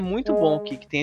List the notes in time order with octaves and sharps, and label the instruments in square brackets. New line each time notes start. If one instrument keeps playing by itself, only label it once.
[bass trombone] G#3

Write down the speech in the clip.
muito bom que, que tem